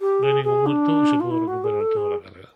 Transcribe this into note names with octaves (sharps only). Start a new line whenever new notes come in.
G4
G#4
G#4
D4
F4
E4
F#4
G#4
A4
G#4